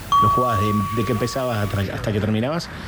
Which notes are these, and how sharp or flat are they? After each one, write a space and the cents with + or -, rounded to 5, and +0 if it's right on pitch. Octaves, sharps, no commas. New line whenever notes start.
C#6 +35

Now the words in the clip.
lo jugabas de, de que empezabas hasta, hasta que terminabas,